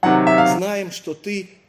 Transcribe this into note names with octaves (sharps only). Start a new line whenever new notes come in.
C3 D#3 F#3 F#5
E5
F5